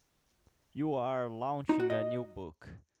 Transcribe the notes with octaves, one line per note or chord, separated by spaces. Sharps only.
D#4
F#4
D#5